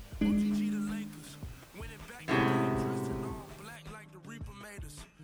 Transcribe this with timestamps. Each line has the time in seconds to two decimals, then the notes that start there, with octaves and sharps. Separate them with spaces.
0.21 G#3 D4
2.28 F#2 A2 C3 G#3